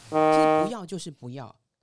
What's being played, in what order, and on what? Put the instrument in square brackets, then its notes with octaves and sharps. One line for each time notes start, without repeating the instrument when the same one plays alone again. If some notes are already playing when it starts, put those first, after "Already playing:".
[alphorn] D#3